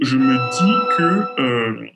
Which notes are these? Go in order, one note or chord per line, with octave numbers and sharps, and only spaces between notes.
B3 E6